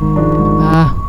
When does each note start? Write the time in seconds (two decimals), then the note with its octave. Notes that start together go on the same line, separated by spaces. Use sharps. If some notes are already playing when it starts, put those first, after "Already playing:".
Already playing: G#2 D#3
0.16 F3 G#3 D4
0.39 G#2